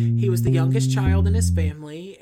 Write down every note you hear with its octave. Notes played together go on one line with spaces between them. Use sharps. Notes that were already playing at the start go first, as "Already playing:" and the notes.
Already playing: A#2
C3
F2